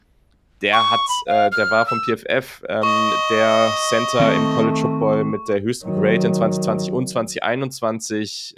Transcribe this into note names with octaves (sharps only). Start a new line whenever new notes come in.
C#6
B5
F5
F6
E6
D#5 C#6
D#3 A3 C4
D#3 F#3